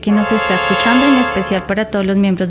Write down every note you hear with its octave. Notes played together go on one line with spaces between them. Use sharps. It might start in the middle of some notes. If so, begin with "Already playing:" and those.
A#3 G#4 A4 C5 C#5 F5